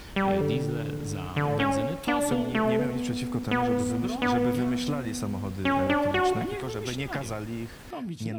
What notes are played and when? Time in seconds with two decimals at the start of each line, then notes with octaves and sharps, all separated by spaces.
0.16 G3
0.41 D3
1.36 D3
1.60 C#4
2.08 D4
2.32 B3
2.55 A3
2.79 B3
3.51 B3
4.22 B3
5.65 C#4
5.90 D4
6.14 F#4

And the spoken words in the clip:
e, diesle, za benzyny. To są... nie, nie miał nic przeciwko temu, żeby, wymyśl, żeby wymyślali samochody elektryczne, tylko żeby nie kazali ich, Robić, nie no.